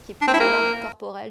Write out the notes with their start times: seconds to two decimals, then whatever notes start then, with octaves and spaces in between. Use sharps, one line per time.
0.21 D4
0.27 C4
0.34 E4
0.40 A#3